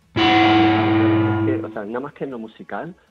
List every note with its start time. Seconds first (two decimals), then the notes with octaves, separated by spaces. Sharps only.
0.16 G#2 E4 F#5